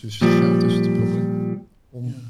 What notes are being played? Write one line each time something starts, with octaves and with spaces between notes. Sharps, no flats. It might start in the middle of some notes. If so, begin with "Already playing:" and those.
A#2 F3 G3